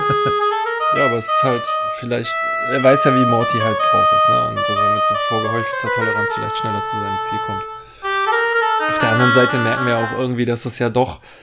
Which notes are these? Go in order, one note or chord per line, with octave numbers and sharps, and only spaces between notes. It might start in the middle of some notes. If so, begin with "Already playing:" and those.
Already playing: G#4
G#4
A4
A#4
D#5
E5
D#5
D5
D#5
E5
E5
D#5
D5
C#5
D#5
D5
D#5
D#5
D5
C#5
C5
B4
A#4
A#4
A4
G4
A4
A#4
A#4
A4
D#4
D4
D4
C#4
D4
C#4
C4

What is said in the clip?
ja, aber es ist halt vielleicht, er weiß ja, wie Morty halt drauf ist, ne? Und dass er mit so vorgeheuchelter Toleranz vielleicht schneller zu seinem Ziel kommt. Auf der anderen Seite merken wir auch irgendwie, dass es ja doch